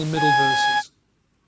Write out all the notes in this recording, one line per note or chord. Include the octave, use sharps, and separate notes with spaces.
G#5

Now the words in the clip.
the middle verses